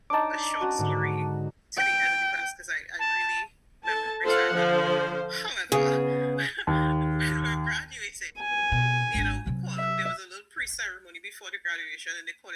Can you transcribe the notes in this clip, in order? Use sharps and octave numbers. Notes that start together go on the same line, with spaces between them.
D4 D#4 A5 D6
C#4 F#4 A#5 D#7
G#2 D3
G5
A5
A4 A5
F4 A4 C5 F5 F#5
D3 F3 C5 F5
C#3 B3 G#4
D#2
G#5
B2
G#1 D4
C3 F#3
E5